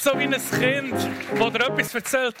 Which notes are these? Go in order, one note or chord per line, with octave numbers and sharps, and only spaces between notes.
C#3 G#3 C4 F4
C3 D#3 G#3
G#2 G3 C4 F4
C#3 G#3 C4
D#3 G#3 D#4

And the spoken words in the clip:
so wie ein Kind, das dir etwas erzählt.